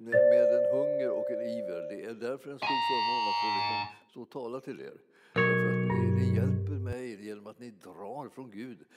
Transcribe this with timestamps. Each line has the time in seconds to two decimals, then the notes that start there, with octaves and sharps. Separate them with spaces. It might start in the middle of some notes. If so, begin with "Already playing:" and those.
0.12 C5 D5 A6
2.63 G#5 A#5
5.36 B1 A#4 C#5
5.90 G2